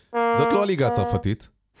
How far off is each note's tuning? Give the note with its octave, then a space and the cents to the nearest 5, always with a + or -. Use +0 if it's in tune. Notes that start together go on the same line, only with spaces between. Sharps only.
A#3 -5
A#3 +45